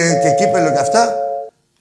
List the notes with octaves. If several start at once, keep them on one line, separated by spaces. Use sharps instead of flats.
A4 C#5 F5